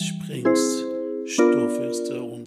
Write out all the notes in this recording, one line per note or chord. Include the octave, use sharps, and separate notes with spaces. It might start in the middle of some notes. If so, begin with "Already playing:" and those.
Already playing: E3 G3
C4 E4 G#4 C5
B3 D4 F4 A#4 D5